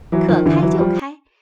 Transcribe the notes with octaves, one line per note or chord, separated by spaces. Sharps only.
E3 F#3
D#3 F3
D3 E3
E3 F#3
F3 G3